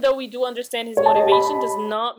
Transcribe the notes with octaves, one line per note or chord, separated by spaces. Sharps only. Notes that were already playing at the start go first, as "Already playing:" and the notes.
C#5
A5
D#5
G4
B5